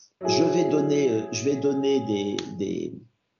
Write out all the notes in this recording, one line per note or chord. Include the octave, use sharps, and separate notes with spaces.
F#3 E4 G#4